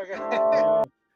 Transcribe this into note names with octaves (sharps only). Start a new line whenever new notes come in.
A3 D4 G4 C5
A3 D4